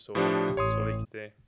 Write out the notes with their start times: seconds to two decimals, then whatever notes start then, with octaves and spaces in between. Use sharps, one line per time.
0.15 A2 F3 D4 G4
0.57 A1 C#5 C6 D#6